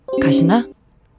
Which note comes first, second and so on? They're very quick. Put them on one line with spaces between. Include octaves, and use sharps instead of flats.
C5 G4 C#4 D#4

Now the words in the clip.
가시나?